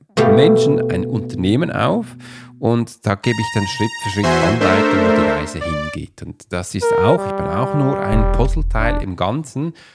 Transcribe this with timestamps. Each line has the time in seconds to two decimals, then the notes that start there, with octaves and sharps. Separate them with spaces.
0.17 B2 A3 G4 F5
3.23 A#5
4.23 E2 F#4 C5 E5 G#5 C6
4.60 A3 D4 A4 A#4 C5 E5
5.61 D5
6.82 A#4
7.18 G3
8.13 E1
8.79 D4